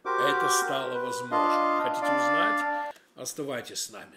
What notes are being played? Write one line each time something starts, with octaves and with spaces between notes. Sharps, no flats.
F#4 G4 A#4 C5 D6
B4
D4 F4 D#5 F5
D4 D5 F5